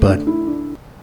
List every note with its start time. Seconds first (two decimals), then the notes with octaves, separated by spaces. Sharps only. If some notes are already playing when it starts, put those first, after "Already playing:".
Already playing: A3
0.08 D4
0.27 E4
0.47 D4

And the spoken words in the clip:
bud.